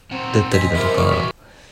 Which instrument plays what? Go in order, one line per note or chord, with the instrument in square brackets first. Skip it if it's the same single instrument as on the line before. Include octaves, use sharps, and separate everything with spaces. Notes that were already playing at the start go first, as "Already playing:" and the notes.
[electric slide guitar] A#2 F#5 A#5 [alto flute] C4
[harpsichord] D#4 G#5 [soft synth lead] B6
[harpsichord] E4 F4 C5 [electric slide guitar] G4 D#5 [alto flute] A#4
[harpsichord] E2 D6 [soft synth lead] C#6
[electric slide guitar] F#4 E5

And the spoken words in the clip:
だったりだとか